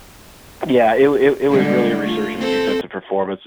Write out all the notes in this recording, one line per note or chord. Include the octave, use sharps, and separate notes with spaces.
D3 G3 G#3
A3 F4
C4 A4 C5